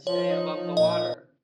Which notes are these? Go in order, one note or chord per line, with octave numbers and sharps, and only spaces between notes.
F3 C#5
D#4
F3
A#2 D#5